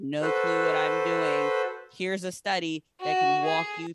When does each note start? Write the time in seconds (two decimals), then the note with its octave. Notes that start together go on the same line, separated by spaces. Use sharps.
0.22 F#4 A4 B4 C5
3.00 F#4
3.44 G#4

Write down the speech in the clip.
no clue what I'm doing, here's a study that can walk you